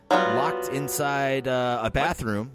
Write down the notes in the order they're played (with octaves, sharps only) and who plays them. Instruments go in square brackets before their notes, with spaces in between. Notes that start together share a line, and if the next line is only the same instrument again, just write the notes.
[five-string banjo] F#3 G3 B3 D4 F4